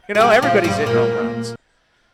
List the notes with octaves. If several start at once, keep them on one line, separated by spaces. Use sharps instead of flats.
G#4
G3 G4
F3 F4
G2 G3
A#2 A#3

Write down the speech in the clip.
You know, everybody's hitting home runs.